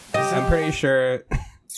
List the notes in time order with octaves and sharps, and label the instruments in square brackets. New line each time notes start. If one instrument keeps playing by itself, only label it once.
[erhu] G4 [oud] D#5